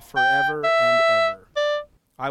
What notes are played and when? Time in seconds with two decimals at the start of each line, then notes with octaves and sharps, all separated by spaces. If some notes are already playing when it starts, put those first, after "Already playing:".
0.17 G5
0.64 E5
1.57 D5